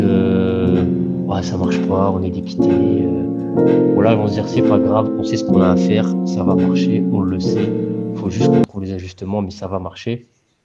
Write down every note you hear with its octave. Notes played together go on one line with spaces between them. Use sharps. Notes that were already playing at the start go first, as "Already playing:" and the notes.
Already playing: A#2 F#3 A#3 D#4
F2 C3 F#3
F#3 A3 C4
A#2 F3 A3 C#4 A4
C3 F3 A3 D#4 A#4
A2 A3 C4
F#3 C4 F4 A#4
C3 F#3 A3 C#4 A4
A#2 F3 A3 D#4 A#4
C#3 F3 A#3 F4 A4